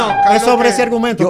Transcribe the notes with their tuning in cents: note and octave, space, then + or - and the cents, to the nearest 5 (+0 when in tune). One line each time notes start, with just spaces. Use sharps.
G5 +35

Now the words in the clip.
Es sobre ese argumento.